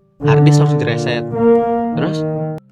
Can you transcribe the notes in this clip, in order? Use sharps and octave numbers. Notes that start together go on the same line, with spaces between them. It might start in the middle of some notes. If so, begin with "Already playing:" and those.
D3
A#2
A#3
D#3